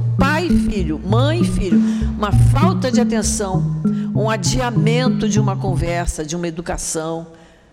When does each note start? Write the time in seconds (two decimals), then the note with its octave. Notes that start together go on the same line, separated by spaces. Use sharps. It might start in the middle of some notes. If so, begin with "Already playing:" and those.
Already playing: A#2
0.19 F#3
0.50 A3
0.79 C2
1.10 A#2
1.41 F#3
1.72 A3
2.01 C2
2.33 A#2
2.62 F#3
2.93 A3
3.24 C2
3.54 D#3
3.85 G#3
4.15 C3
4.46 C3
4.76 D#3
5.06 G#3
5.37 C3
5.68 C3